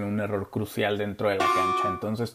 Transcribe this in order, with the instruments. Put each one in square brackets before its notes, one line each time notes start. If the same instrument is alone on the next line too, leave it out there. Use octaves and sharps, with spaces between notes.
[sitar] F4 F#4 [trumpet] D6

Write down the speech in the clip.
un error crucial dentro de la cancha. Entonces